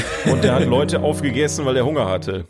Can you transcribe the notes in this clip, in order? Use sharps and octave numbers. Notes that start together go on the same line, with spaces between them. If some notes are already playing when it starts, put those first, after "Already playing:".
F#2 D#3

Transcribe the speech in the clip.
Und der hat Leute aufgegessen, weil er Hunger hatte.